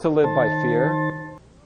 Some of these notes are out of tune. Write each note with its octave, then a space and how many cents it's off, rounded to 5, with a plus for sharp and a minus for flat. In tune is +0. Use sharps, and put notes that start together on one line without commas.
D#3 -10 C5 +25 A5 +0